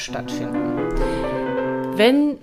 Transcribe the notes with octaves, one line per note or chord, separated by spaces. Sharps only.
B2
B2
D4
B2
D4 F4
B2
E3 G#4 B4
C3
A4 C5
C3
D5
C3
C5
C3 B4
A4 C5
C3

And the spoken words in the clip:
stattfinden wenn